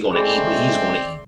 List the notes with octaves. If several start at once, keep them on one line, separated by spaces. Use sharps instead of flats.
G#3 A3 C4 G#4 D5 B5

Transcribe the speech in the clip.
going to eat, but he's going to eat